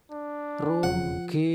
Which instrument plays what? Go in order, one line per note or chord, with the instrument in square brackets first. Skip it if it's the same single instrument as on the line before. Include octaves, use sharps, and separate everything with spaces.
[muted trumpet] D4
[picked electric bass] E1 F2 C#3 [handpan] F3 [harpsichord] F#5